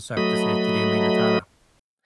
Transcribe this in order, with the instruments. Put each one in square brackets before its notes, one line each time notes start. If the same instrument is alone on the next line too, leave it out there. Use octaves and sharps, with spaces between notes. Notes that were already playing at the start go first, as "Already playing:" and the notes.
[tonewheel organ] F#3 A3 D#5 B5